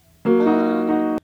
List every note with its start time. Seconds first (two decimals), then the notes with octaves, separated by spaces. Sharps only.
0.25 F#3 A#3
0.46 D#4 F#4
0.88 D#4 F#4